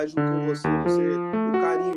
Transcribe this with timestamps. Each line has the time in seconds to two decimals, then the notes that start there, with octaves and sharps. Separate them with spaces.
0.17 D3
0.64 D#2
0.86 F3
1.33 A3
1.54 F#4